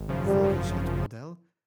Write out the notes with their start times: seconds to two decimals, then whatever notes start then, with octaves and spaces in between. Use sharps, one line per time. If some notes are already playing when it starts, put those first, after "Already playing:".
Already playing: G#1
0.09 F#2 C#3 F3
0.26 G#1 G3
0.44 C#3 F3